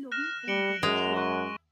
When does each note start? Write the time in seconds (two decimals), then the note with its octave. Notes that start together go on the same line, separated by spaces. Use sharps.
0.12 F6 F#6 A#6 E7
0.48 G3 C#7 D7 F#7 G7
0.83 F#2 G#3 F7
1.16 C#6 F#6